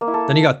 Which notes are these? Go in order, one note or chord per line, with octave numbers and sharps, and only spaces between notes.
A#3
E4
A4